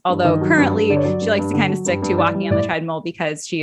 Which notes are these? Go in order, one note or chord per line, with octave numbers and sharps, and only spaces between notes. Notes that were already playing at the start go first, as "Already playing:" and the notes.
G2
D#3 D#5
F#3
G2
G2
D3 D5
C#5
F#3 D5
G2
G2
D3
F#3
G2
G2
E3 D5
G3
A2 D5